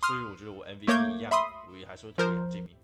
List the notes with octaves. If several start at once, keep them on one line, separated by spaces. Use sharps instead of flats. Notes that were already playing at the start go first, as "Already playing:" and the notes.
C6 D#6 F6
A3 A#3 C#5 D6 G6 G#6
E5 B5 C6 D#6
F3 A#4 C5